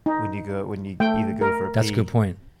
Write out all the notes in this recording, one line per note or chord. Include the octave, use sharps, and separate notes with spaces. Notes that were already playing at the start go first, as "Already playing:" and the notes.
D#4
A3 G5
A#4